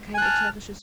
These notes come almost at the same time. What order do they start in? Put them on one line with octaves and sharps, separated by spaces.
G#5 F#6 A5 F6